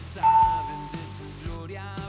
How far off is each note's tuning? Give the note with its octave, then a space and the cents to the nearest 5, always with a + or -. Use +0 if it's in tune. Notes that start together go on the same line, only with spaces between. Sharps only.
A5 +25